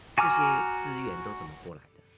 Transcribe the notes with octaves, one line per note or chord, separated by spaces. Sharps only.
F#4 G#5 A#5 D6 F6